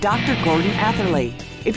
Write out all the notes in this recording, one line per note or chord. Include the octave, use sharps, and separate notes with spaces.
B1 A#3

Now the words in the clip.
Dr. Gordon Atherley. If